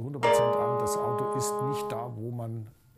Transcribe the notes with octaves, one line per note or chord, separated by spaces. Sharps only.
G#3 A#3 D5